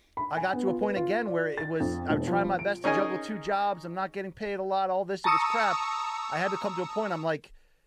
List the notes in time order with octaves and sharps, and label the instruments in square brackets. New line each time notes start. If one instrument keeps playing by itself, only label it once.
[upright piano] B5
G#5
B3
F4
B4
F4
D5
A6
F2
E1
F3
D7
[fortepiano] C#4 D#4 G#4 A#4 D#5 G#5
[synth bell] A5 A#5 C#6 D#6 E6 C#7